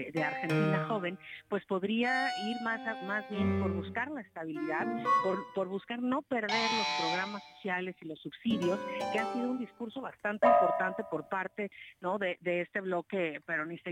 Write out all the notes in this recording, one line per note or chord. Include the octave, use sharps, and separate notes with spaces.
C4
D#3
F#5
C4
F#2 G3
F4
A3 A#3 D4 F5
B4 C5 B5 C#6 D6
F#5 A5
G#3 C4 D4 C#5
F#3 B4 C5
D5 G5
G4 A4
D5 E5 F5 G5 B5 D#6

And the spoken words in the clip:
Argentina joven, pues podría ir más más bien por buscar la estabilidad, por, por buscar no perder los programas sociales y los subsidios, que han sido un discurso bastante importante por parte ¿no? de, este bloque peronista.